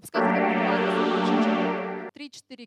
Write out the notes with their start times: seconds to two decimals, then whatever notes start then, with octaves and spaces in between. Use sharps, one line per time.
0.14 F#3 A3 A#3 D4 G4